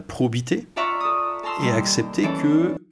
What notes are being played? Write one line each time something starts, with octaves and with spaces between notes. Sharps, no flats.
F4 D5 E5 F#5 A#5 C#6
A4 D#6
A4 A5 A#5 C6 E6
D#2 G3 C6
E3 C#4 A4 D5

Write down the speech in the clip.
probité et accepter que